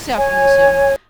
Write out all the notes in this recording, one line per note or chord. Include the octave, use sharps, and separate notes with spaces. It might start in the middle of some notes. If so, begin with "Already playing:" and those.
C#5 G#5